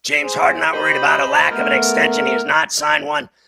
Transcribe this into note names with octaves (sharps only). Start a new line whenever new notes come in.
G#4 C5
G4 C5 D#5 B5
A5
A3 B3 A#4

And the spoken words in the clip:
James Harden not worried about a lack of an extension. He has not signed one.